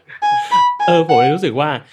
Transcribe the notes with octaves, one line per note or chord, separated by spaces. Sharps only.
G#5
B5
G#5
F#5